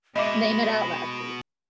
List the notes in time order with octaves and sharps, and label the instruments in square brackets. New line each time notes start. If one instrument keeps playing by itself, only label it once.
[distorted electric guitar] B2 [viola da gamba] G#3 [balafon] D#5 E5 D6 [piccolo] B5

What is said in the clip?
name it out loud, please.